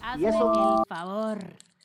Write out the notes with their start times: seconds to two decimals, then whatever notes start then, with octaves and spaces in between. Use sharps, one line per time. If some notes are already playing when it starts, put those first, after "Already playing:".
0.23 A3 E5
0.35 C6
0.41 E4
0.46 D6
0.58 A3 G5